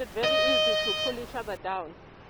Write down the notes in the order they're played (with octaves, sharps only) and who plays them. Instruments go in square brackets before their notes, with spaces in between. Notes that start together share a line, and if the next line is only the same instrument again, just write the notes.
[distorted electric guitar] D#5